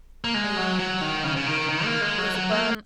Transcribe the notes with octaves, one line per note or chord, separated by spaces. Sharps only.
A#3
G#3
F#3
F#3
D#3
C#3
C#3
D#3
D#3
A#3
G#3
F#3
F#3
A#3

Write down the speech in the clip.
eh, que se puedan